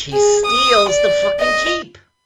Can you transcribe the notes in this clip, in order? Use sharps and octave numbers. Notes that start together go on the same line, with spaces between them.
G#4
D#6
D5
D#5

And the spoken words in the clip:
He steals the fucking Jeep.